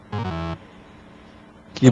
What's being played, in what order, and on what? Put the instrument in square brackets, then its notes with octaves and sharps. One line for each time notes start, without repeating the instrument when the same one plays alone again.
[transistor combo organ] G#2
A#2
F#2
E2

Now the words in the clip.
Que